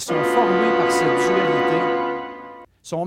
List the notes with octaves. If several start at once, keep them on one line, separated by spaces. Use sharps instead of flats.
D2 B3 C#4 F4 D#5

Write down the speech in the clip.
sont formés par cette dualité, sont